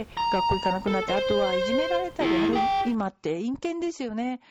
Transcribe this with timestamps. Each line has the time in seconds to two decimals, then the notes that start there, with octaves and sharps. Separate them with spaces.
0.17 A#5
0.88 A4
1.09 C5
2.21 E4 G#4
2.53 G#4 G5